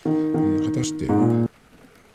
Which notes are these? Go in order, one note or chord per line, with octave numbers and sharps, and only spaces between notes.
D#3
D#3
G#2
A#2